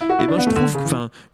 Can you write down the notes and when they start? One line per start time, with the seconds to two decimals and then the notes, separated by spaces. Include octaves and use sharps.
0.01 E4
0.09 F#4
0.19 E4
0.28 D4
0.37 B3
0.47 A3
0.56 D3
0.74 C#3
0.84 E3